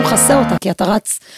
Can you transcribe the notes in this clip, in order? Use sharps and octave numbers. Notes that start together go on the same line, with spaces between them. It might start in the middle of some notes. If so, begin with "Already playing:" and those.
Already playing: D#3 C4 D#4
D#2
D#2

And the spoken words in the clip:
מכסה אותה, כי אתה רץ